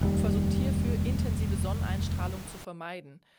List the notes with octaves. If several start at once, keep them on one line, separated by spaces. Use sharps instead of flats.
F1 D#2 G3